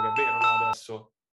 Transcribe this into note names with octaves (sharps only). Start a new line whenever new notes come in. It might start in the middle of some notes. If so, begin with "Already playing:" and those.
Already playing: A5 E6
E7
A5 E6 E7